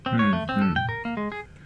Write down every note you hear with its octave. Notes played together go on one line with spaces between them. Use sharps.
C4
C#5
A3
C4
A4
G5
A#4
A#3
G#3
G#4